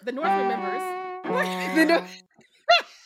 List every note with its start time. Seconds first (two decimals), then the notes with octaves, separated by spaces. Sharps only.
0.21 G3 G4
0.61 F#4
1.24 F#3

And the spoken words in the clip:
The North remembers. the North.